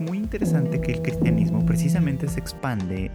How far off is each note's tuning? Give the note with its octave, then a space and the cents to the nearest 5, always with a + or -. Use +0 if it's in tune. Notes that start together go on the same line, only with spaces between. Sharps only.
E3 -25
E3 +25